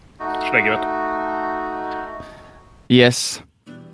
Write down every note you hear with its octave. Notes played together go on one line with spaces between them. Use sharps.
A3 D#4 F#4